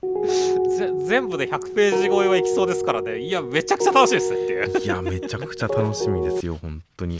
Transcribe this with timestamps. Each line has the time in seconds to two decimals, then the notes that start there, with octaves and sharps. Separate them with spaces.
0.03 F#4
0.16 G#4
0.29 F#4
1.92 F#4 A#4
3.80 F#4 A#4
5.69 G#4 C#5
6.00 F#4 A#4